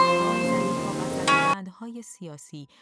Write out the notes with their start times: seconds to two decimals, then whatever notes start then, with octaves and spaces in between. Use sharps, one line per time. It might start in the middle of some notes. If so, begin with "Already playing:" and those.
Already playing: C3 F3 C5
0.09 F4
0.26 A#3
0.43 C#3
0.60 G3
0.77 D#3
0.94 C4
1.11 D#3
1.28 C3 C#4